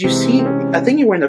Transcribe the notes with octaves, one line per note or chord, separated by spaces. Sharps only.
C3 E3 G#3 C4
C4
C#4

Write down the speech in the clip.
you see? I think you were in the